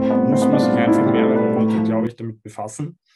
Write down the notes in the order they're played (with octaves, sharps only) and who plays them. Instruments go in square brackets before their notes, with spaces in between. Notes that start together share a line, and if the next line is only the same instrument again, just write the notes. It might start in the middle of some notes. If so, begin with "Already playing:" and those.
Already playing: [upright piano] A2 C4
G3 B3
A2 C4
B3
G3 D4
F4
A2
E4
G3 F4
G4
A2 A4
G3 B4
A2
F3